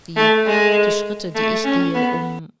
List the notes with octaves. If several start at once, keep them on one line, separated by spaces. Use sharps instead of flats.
A3
G#3
A3
C#4
B3